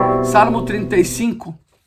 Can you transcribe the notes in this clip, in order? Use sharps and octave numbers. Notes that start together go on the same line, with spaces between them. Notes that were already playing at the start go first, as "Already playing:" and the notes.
Already playing: B2 G3 C4 E4 C#6